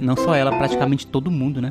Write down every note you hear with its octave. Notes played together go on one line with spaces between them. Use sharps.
E3 C4 C5
D7
C2 F4 F5 A5 D#7
B3 F#4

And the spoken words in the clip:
Não só ela, praticamente todo mundo, né?